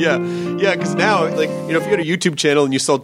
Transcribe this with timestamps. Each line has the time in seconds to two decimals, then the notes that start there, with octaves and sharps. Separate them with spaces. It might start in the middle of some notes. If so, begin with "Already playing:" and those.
Already playing: A#2 F3 G4
0.11 F4
0.46 D4
0.79 G2 D#3 D#4
0.97 D4
1.14 C4
1.31 C4
1.49 C4
1.79 G#4
1.87 A#4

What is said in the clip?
Yeah, yeah, because now, like, you know, if you had a YouTube channel and you sold